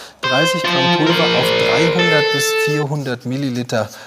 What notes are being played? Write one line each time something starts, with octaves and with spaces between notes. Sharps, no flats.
C5
F4 C5
A#4 C5
A4